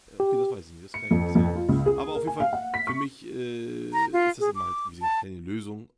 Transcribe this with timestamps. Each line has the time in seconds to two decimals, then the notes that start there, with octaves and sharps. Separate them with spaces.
0.20 G4
0.94 C#7
1.11 F2
1.35 F2
1.55 F4
1.69 C#2
1.86 G#4
2.15 A#4
2.27 G#5
2.40 F5
2.53 F#5
2.74 B6
2.87 C#6
3.93 A#5
4.13 F4
4.40 G#4
4.55 D6
5.02 A5